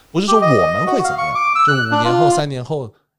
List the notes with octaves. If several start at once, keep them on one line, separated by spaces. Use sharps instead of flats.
G4
D#5
D#5
F#4
F5
C#6
D6
E6
F#6
D4
F4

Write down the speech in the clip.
不是说我们会怎么样，就五年后、三年后